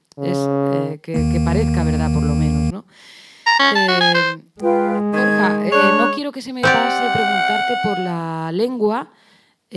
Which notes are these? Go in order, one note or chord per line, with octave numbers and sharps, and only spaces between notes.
C#3
D#2 D#3 A#3
A#5
C#4
A5
F#4
G#5
C5
G#3 F4 B4 G5
D#3 G#6
D4 C#5 F#6
C4 G4 D5 F#5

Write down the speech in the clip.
Es eh, que, parezca verdad, por lo menos. ¿no? Eh, Borja, eh, no quiero que se me pase preguntarte por la lengua